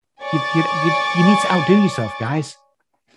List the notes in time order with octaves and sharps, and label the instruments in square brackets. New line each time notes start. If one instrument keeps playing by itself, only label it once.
[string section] C#5 D5 G#5 C#6 D6 A6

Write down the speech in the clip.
You, you, you, you need to outdo yourself, guys.